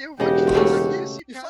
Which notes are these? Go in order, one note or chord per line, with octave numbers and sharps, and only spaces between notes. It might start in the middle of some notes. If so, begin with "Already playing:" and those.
E1 C#3 F#4 G4 D#5
C#3 A3